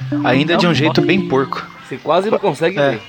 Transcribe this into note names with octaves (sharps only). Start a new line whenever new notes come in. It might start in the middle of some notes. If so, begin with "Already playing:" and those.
Already playing: C3
D4
F3
A3
C3
D4 F4
F3